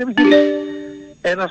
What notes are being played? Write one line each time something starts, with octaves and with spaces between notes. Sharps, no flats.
D4
G4
D5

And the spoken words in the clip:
επιχειρήση. Ένας